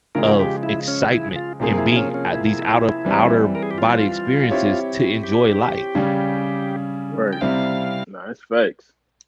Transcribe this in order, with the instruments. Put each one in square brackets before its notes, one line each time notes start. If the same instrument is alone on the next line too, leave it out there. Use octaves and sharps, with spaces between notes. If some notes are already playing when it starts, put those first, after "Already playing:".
[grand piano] C#3 F3 G#3 [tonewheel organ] A#4
[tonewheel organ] G4
E4
C#4
E4
F4
[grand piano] C3 F3 A#3 F4 G#4
[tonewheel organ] E4
E4
C#4
C#4
E4
[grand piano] E3 G3 C4
[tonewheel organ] A#4
G#4
G4
F4
[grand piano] C4 E4 G4 C#5
[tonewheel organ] G4
[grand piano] C#3 G3 C#4
[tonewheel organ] G5
[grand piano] C3 G3 C4 E4 [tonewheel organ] F5